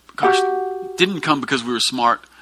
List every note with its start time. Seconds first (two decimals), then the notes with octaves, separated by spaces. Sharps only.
0.23 F#4 G4 F#5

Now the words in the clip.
gosh, didn't come because we were smart